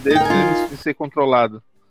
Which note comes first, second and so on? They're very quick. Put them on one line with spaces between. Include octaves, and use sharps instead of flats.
D#4 G5 A#4 G#5 F4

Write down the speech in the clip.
deles de, de ser controlado.